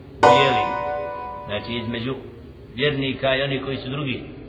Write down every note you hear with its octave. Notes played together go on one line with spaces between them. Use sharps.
B4 D5 F#5 A#5 C6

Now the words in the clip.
bijeli. Znači između vjernika i oni koji su drugi